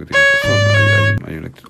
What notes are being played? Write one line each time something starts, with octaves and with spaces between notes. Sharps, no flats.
C#5
G#2 D5
C#5